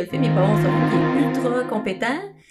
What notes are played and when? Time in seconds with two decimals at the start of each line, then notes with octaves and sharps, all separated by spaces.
0.12 D#3 C4 F4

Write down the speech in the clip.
le film est pas bon, c'est un film qui est ultra compétent.